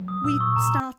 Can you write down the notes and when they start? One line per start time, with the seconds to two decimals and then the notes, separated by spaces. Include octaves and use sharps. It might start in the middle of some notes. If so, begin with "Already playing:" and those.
Already playing: F#3
0.08 D#6
0.24 A#2 E6
0.40 C#6
0.56 A#2 A#5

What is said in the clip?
we start